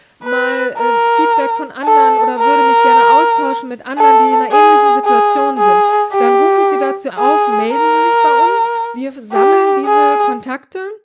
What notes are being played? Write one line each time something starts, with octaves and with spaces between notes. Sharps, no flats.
B4
A#4
A4
A#4
A4
G#4
G#4
G#4
G4
G#4
A#4
G4
G#4